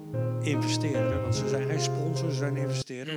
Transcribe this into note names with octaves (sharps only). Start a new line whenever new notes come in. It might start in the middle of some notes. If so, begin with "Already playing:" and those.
Already playing: D#3 G#3
A#2 C4
D#4
A#2 C4
F2
G#2
A#2
C3 G#3
F4
C5
C4